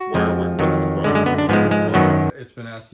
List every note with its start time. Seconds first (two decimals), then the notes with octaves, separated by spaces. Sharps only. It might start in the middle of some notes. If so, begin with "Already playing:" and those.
Already playing: F#4
0.14 F2 F3 G#3
0.59 F2 D#3 F#3
1.04 F#2 D3 G#3
1.15 G#3
1.26 B3
1.38 D4
1.49 G#2 F3 G#3 B3
1.71 G#3
1.94 F#2 D#3 F#3 B3